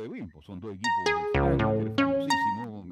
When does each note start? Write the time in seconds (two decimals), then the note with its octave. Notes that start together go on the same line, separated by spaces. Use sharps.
0.84 A#5
1.06 G#4
1.34 C#2
1.59 A2
1.98 C#4
2.30 A#5